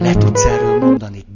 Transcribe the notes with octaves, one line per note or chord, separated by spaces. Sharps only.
F3
G#2
B4
G#4
C4